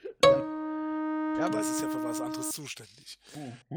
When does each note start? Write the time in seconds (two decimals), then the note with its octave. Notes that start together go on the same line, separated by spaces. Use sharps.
0.23 D#4 C#5